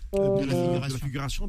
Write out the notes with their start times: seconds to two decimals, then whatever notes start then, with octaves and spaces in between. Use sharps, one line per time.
0.13 G3
0.50 F3